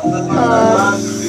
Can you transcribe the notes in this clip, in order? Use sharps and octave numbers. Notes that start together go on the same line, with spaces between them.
C3 F3 C4 D#4 F5
C3 F3 C4 D#4 D#5
F5
D#5
A2 G3 D4 F4 D5